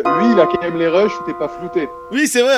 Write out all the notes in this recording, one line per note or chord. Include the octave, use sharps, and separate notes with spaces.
F4 B4 D#6